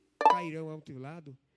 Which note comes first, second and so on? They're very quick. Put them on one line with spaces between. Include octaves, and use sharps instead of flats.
D5 A5 B5